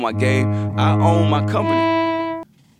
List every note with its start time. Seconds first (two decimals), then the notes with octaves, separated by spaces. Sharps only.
0.11 G#2
0.72 G#2
1.63 E4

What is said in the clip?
my game. I own my company.